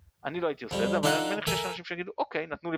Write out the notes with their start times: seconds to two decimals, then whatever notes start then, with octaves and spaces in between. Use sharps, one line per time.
0.71 F2 G3
1.03 D4 D#4 F4 A4 F#5 A5
1.47 A4 A#4 E5 G#5